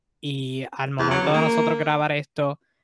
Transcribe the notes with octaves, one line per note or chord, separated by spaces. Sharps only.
E2
F#3
C#3
A#3